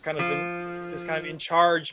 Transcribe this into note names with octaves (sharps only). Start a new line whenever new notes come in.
F3